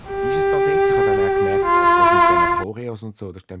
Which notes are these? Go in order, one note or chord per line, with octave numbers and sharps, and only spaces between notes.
G4
F4